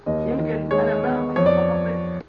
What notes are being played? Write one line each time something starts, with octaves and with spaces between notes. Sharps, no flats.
D#2 D#5
D#3
G#3 C#5
B3
F2 C#5
D5